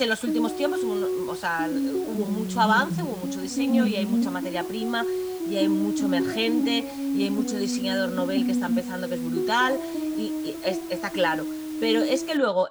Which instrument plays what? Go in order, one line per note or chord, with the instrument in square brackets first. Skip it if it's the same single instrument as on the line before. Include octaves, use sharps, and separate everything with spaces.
[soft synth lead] D#4
F#4
D#4
C#4
F#4
D#4
G#3
F#3
G#3
F#3
E3
F#3
C#4
B3
C#4
A#3
G#3
G#3
A#3
C#4
E4
F#4
F#4
F#4
E4
D#4
D#4
C#4
F#4
E4
D#4
C#4
C#4
C#4
B3
B3
B3
C#4
C#4
B3
A#3
B3
F#4
F#4
D#4
E4
D#4
D#4
E4
F#4
E4
E4
D#4
D#4
E4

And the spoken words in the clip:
en los últimos tiempos o sea, hubo mucho avance, hubo mucho diseño y hay mucha materia prima y hay mucho emergente y hay mucho diseñador novel que está empezando que es brutal y, está claro. Pero es que luego